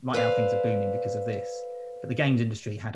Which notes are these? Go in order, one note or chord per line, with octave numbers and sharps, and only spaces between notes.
A4 B4 C5 D5 F5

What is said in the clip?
right now things are booming because of this. But the games industry had